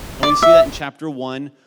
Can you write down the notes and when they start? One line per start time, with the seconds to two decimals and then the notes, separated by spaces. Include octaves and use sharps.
0.23 D5
0.42 E5